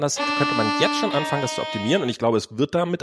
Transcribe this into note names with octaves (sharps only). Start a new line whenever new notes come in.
D4
D#4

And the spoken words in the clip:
das, könnte man jetzt schon anfangen, das zu optimieren und ich glaube, es wird damit